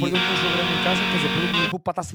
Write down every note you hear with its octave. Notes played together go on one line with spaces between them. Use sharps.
F#3 A#3
G#3 C5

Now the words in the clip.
perdeu nenhum jogo grande em casa, quer dizer, perdeu com o Liverpool para a taça